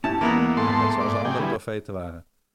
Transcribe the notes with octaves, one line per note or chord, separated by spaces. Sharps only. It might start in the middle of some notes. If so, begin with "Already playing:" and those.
C#4 E4 G4 A5
E2 G#3 A#3 B3 E4 A#5
G#2 A3 A4 C6
G#2 D5
F#3 G#4 G5
D3 G3 B3 E4